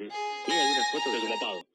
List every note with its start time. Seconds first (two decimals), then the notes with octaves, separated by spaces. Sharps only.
0.11 G#4
0.47 G#5 A#6
0.96 A#5